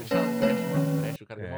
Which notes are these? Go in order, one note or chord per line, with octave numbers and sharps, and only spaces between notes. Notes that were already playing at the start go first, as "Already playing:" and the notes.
F3 A#3 C#4 B4 C#5
F3 A3 C4 B4 C#5
D#3 G#3 C#4